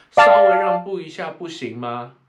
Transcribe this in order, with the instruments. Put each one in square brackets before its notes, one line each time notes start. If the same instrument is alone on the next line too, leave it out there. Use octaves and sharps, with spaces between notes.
[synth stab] D5 F5 A5